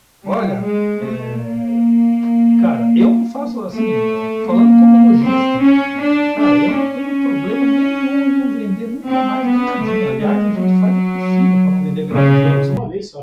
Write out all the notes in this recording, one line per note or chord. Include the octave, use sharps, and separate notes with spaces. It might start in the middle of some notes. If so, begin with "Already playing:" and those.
G3
G#3
A3
A#3
A3
A#3
C4
C#4
D4
D4
C#4
C4
B3
A3
G#3
F#3
C#3